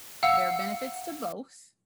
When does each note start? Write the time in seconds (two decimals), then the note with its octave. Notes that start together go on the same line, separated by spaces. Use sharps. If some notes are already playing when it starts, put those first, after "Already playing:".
0.23 F5 F#5 E6